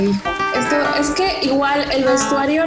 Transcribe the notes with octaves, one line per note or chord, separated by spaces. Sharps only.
G4
G4
A4
D#4 E4
D4
C#4
A3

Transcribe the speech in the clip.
dijo. Esto es que igual el vestuario